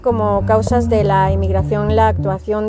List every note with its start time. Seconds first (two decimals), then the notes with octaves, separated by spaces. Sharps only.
0.11 G2
0.40 G2
0.70 F2 A#3
1.00 D3
1.29 F2
1.59 D3 D4
1.88 F2 C#4
2.18 D3 D4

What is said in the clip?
como causas de la inmigración la actuación